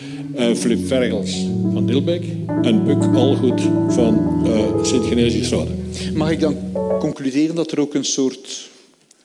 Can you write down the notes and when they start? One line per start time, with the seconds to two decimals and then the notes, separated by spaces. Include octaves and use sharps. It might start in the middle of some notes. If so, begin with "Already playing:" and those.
Already playing: C#3
0.08 D3
0.24 D3
0.40 F#3 D4
0.55 F#3
0.70 F#2
0.87 D3
1.01 F#2
1.17 F#2
1.33 F#3
1.48 A2
1.63 F#3 E4
1.79 A2
1.94 E3
2.10 E3
2.25 E3
2.42 E3
2.49 D4
2.56 A2 E4
2.73 F#3
2.88 A2 E4
3.00 F#3 D4
3.13 E4
3.18 A2
3.34 A2
3.50 E3 D4
3.62 E3 E4
3.76 F#3 D4
3.88 E4
3.97 E2 D4
4.12 E2 E4
4.26 D3 D4
4.42 G#2 E4
4.54 A4
4.58 G#2 E4 G#4
4.73 G#2 G#4 B4
4.89 G#2
5.05 E2
5.21 B2
5.36 E2
5.52 E2
5.67 F#3
5.82 F#3
5.98 F#3
6.13 G#2
6.29 F#3
6.45 F#3
6.60 F#3
6.75 F#3 A4 C#5
6.90 F#3 C#5 E5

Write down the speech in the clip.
uh, Flip Vergels van Dilbeek en Puk Algoed van uh, Sint-Genesius-Rode. Mag ik dan concluderen dat er ook een soort